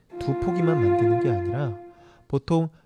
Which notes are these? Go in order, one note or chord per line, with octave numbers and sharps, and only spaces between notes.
F4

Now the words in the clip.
두 포기만 만드는 게 아니라 보통